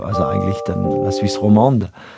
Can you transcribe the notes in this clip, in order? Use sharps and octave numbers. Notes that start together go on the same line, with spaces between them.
A#4 D5 G5 D6
D4 G4 C5 G5